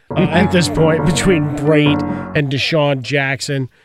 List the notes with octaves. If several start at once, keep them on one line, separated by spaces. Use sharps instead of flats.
F#1
F#2 G#5
D3
F#1
F#1
D3 D5
D3
D3 D5
F#1
F#2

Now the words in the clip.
uh, at this point between Brate and DeSean Jackson.